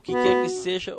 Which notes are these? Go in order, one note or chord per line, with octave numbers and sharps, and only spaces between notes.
B3 F#4
F#4